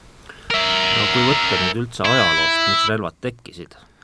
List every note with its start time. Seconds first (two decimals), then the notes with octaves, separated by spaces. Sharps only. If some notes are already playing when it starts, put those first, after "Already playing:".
0.51 A#4 E5
2.05 E4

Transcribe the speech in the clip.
No kui võtta nüüd üldse ajaloost, miks relvad tekkisid,